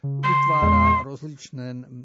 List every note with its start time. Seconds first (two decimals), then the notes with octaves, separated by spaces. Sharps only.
0.03 C#3
0.24 C6
0.62 E2 A#2 G#3